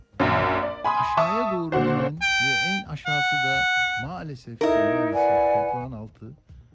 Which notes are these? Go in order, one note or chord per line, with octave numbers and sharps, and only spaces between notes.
A#1 F#2
D5
G#5 B5 C6 D#6
E5 A5 C#6 D#6
A#2 D3 F#4 C5
G5
F#5
D#4 E4 A#4
B4 D5 F#5 G#5